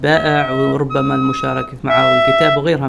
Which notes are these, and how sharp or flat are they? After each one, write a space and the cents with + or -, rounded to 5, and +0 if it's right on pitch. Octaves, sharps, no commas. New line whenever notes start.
E5 -40
D#6 +40
E5 +10